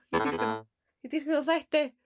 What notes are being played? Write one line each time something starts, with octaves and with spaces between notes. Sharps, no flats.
E2
A2
D3
E2
A2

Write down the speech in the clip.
ég dýrka hana. Ég dýrka það þætti.